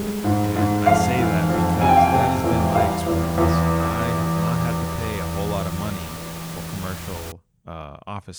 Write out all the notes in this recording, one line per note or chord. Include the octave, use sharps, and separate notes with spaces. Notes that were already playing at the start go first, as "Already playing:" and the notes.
Already playing: G3 G#3
G#2
G#2
F2 F5
E3
F2
C3 G#5
G5
F5
G5
C3
E2
G3 F5
E2
E2